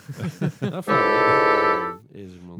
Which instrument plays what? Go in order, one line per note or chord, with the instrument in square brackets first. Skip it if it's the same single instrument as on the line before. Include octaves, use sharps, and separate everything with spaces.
[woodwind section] C#2 G#2 E4 G4 A4